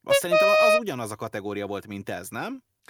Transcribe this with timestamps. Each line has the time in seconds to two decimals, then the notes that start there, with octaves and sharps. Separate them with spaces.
0.10 C#5
0.31 D#5